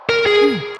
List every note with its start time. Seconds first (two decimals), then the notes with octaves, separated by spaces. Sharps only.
0.09 A#4
0.26 G#4